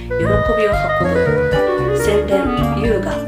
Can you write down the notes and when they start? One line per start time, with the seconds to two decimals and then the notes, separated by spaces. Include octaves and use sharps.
0.10 B4
0.26 D#5
0.73 F5
0.89 D#5
1.05 C#5
1.15 B4
1.26 A#4
1.37 B4
1.52 B4
1.68 F#4
1.78 F#4
1.89 G#4
1.99 A#4
2.10 G#4
2.31 C#4
2.46 B3
2.62 A#3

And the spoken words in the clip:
喜びを運ぶ。洗練優雅。